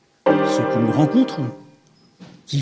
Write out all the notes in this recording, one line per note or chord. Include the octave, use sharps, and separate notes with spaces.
D#3 G3 C#4 D4 G4 C5